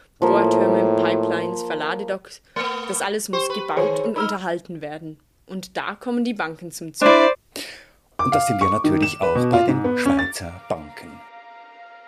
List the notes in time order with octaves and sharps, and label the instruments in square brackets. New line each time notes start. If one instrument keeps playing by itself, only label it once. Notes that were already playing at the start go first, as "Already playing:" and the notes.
[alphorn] A2 [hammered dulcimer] F3 A#3
[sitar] A3 B3
[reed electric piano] G4 C#6 [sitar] C5
[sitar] B4
[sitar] D#3 [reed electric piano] G#4 C5 C#5
[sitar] D#4 [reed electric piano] B5 E6 F6
[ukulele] D4 E4 [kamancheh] C5 D5
[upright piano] D6
F5
C#6
D#3
E7
B4
B2
F4
G#2
B3
C#4
A6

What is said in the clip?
Bohrtürme, Pipelines, Verladedocks, das alles muss gebaut und unterhalten werden. Und da kommen die Banken zum Zug. Und das sind wir natürlich auch bei den Schweizer Banken.